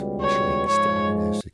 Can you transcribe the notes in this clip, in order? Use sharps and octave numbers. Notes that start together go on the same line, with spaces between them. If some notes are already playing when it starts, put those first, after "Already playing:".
Already playing: C#2 B2 G3
C#5
G#2 F3 G#3 C#5